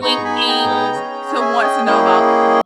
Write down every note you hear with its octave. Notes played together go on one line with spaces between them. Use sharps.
B3 D#4 G#4 A#5 C#6
G#5 B5
G5 A#5
C#4 G#4
A#5
E5 G#5
D#5 G5
A#3 C#4 E4 G#4 D#5 G5